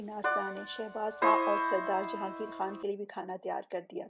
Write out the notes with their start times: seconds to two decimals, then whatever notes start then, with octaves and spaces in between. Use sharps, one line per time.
0.24 D5 F#5 C6
1.22 E4 C5 D#5 C#6